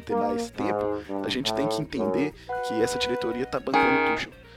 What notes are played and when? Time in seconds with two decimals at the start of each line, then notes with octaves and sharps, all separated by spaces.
0.11 A#3
0.56 G#2
1.08 G2
1.44 A2
1.97 F#2
2.49 B4 F#5 F#6
3.74 D#3 C#4 G#4 G5 G#5 D#6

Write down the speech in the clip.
ter mais tempo, a gente tem que entender que essa diretoria está bancando o Tuchel.